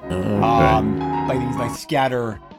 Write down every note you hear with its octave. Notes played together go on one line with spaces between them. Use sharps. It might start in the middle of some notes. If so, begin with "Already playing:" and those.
Already playing: C#2 C#3 F#3 D#5
D#2 C#3 F#3
G#5
A#5
G#5
C#6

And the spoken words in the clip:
Okay. Um, like these like scatter,